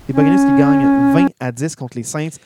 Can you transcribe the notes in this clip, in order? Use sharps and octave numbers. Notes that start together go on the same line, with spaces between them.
C#4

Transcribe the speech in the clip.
Les Buccaneers qui gagnent 20 à 10 contre les Saints.